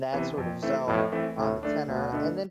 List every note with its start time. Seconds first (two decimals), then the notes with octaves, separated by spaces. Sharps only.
0.13 C3 E3 B3
0.38 F2
0.62 E3 A3 C4 E4
0.87 F2 A2
1.12 E3 A3 C4 E4
1.37 D2 A2
1.63 D3 A3 D4
1.88 D2 B2
2.13 D3 A3 D4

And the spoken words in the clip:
that sort of zone on the tenor. And then